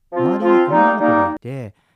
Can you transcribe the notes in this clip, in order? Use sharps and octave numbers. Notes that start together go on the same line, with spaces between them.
F3 C4 F4
F3 C4 F4
G3 A#3 D#4
G3 A#3 D#4